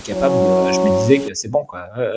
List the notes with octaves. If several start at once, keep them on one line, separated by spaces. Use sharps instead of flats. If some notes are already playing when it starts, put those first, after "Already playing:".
E3 F#3 C#4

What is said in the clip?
capable de. Je me disais que c'est bon, quoi.